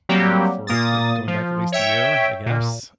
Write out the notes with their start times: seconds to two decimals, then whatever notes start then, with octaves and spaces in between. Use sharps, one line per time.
0.09 F#3 G3 A#3 C4 G4
0.67 A#2 A#3 D#6 A6
1.28 F3
1.72 C#5 E5 G5
2.46 A#2